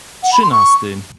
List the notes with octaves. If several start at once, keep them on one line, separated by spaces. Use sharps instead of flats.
F#5
B5
C6
C#6